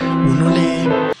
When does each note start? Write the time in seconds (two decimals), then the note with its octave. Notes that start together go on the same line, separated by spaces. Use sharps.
0.01 E3 C4
0.45 C4 E4
0.81 C3
0.86 B4
0.90 D#3 A4 C5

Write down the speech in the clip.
uno lee